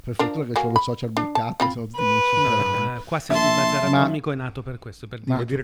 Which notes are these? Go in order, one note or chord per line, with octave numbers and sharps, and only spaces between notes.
F3 D4 A#4
F#3 A#3 G#5
B5
D4
A5
C4 F4 B5
B4
A#1 E5 A5 C6
F#2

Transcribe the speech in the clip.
Per fortuna che ho lo social bloccato, se no tutti mi insulteranno. No, no, qua siamo, il bazar atomico ma, è nato per questo, per dire, dire